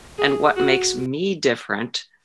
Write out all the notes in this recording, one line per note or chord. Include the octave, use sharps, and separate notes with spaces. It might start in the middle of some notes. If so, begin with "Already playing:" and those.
G#4
F#4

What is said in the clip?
and what makes me different